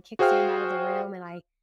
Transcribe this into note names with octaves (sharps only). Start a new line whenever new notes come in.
F#4 G#4 C5 F5 G5 F6